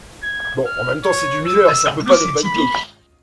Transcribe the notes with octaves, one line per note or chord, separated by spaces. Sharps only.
G#6
F6
C#5
E6
D6
B5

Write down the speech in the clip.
bon, en même temps, c'est du Miller, Bah, ça peut pas ne pas typique.